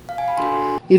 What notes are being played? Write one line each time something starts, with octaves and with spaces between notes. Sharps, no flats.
F5
G#5
B5
D4 F#4 A4 C6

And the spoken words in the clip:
Y